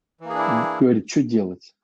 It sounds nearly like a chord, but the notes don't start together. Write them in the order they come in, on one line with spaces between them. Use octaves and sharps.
E3 A#3 G#4 D4 E4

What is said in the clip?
говорит, что делать?